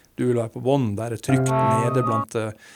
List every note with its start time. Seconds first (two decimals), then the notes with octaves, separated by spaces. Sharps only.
1.29 C3 F5
1.48 A3
1.85 D#5
2.05 C#4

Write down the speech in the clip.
Du vil være på bånn, der er trygt nede blant eh,